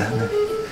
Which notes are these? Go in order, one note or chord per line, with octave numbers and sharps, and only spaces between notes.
A4
A#4
G#4
A4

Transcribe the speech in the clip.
Né?